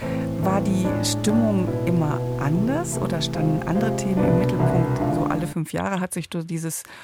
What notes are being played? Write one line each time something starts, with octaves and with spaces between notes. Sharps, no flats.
A2 E3 A3 C4
A2 E3 A3 C4
A2 G#3 D4
A2 G#3 D4
B2 B3 E4
B2 B3 E4
C3 E3 A3 E4
C3 E3 A3 E4
C3 G#3 C4 F4
C3 G#3 C4 F4
C2 B2 B3 D4
C2 B2 B3 D4
D3 G#3 D4 F4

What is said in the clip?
War die Stimmung immer anders oder standen andere Themen im Mittelpunkt? So alle fünf Jahre hat sich durch dieses